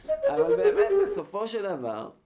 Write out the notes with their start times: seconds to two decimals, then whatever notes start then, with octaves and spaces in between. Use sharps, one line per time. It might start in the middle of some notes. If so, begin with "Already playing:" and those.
0.08 D#5
0.23 C#5
0.37 A#4
0.49 A#4
0.63 G#4
0.77 G#4
0.90 G4